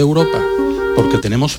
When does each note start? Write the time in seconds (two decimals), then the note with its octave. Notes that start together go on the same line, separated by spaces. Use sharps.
0.20 G4 A#4
0.39 G4 A#4
0.58 C#4
0.78 G4 A#4
0.97 C#4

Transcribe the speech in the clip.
Europa, porque tenemos